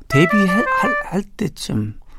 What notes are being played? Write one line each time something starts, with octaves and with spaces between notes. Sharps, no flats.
E5
D5
D5
C5
D5